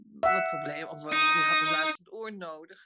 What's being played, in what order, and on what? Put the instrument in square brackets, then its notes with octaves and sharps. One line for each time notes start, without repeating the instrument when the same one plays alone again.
[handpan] E5 F#5
[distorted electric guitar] D#4 [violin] D#6